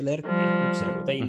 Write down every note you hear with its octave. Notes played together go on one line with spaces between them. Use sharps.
F3 G3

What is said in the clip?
Alerti üksjagu teinud